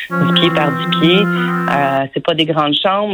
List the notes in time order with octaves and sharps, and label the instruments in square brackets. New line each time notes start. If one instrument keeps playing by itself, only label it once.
[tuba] F3 [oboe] C#4
[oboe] C#4
C4
[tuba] E3
F3
[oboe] F4
F4
B3
C4